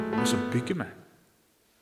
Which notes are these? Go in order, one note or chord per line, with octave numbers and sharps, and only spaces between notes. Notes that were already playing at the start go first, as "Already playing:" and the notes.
Already playing: F#3 G#3 A3
A3
B3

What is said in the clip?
Og så bygger vi.